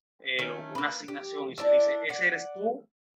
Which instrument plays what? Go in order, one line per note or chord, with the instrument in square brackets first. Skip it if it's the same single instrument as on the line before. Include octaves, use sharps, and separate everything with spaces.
[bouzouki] D#3 A3 C#4
A#3 B4
G4
D4 E4 D5 E5
D5 F#5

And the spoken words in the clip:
eh, una asignación y se le dice, ese eres tú